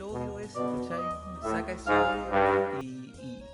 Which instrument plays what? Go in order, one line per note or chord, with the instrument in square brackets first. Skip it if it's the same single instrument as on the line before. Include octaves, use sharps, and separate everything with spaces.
[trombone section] B2
[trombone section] B2 [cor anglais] D5
[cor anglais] D5
D#5
[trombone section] A2 [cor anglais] E5
[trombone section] G#2 [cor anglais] F5
[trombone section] G2